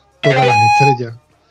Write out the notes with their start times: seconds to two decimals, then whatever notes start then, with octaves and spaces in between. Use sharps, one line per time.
0.25 E5
0.30 C5
0.36 G5
0.42 B4
0.48 G#5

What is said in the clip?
todas las estrellas